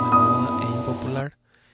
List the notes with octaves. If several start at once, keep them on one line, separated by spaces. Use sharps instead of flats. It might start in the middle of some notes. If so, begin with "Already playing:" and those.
Already playing: B5 D#6
D#6